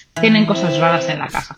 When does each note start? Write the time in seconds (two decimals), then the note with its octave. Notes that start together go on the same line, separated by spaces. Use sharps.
0.16 E3
0.50 C4 E4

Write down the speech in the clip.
tienen cosas raras en la casa.